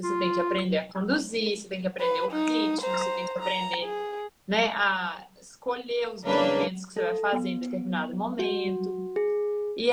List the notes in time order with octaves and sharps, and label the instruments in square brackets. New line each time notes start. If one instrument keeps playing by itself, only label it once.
[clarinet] F4
[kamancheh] B4
D#4
C5 A#5
A#5
G#4
[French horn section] E2 C#3 C#5 [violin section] A#3 D4 B4
[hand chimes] A4
B3
F#4
G#4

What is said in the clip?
você tem que aprender a conduzir, você tem que aprender o ritmo, você tem que aprender né, a escolher os movimentos que você vai fazer em determinado momento. E